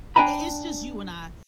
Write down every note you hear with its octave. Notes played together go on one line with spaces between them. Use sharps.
D4 G5 G#5 A#5 B5